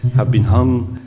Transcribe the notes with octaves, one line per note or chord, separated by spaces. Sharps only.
B2
C3
B2
A2
F#2